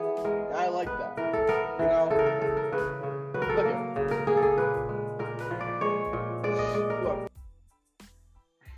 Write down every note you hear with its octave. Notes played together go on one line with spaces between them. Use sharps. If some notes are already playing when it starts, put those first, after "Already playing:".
Already playing: E3 B3 G#4
G#3 A#4
B3
B3 B4
E3 A#4
A4
B3 A#4
E3
C#3 A4
A#4
A4
C#3 A4
A#4
C#3 B4
C#3
F#3 B4
A#4
A4
A#4
A#3
C#3
A#4
A#3 G#4
A4
G#4
A#2 B4
G#3
A#2 A#4
B4
F3
D5
G#3 C#5
A#2
G#3 D5
D#5
G#3 D5
A#4
G3 A#4